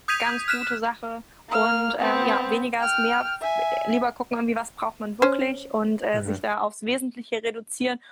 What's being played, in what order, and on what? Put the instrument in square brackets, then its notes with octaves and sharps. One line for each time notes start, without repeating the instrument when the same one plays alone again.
[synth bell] D#6 G6 G#6 B6 D#7 F7
F6 F#6 B6 E7
[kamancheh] A#3 F6
B3 C4
G5 F6
E5 G#5
[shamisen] C#4 C5